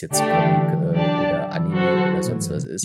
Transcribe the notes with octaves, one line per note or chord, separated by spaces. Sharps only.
D3 A3 D4 G4 D5
E3
F#3
D4 G4 D5 A5
D3
E3
F#3 F#4 A4 C5
E3
F#3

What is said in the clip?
jetzt Comic äh, oder Anime oder sonst mhm. was ist.